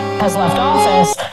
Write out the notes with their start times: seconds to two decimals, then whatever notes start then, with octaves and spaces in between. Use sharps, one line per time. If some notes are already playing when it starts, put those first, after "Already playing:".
Already playing: G#2 G3 C#4 G4
0.40 G2 G3 C#4
0.72 G#4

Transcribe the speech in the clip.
has left office.